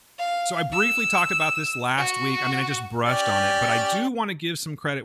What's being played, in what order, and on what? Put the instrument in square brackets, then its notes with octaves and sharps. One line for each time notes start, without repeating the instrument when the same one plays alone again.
[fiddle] F5
E6
F#4
[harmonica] C#4 G4 D5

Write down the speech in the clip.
So I briefly talked about this last week. I mean, I just brushed on it, but I do want to give some credit